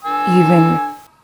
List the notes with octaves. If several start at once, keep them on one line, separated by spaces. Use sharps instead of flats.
D3 G#5 E6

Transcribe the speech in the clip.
even